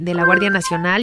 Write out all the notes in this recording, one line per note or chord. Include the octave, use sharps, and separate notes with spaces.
F4 C5 F6 G6
G6
F6
G6
C6
A5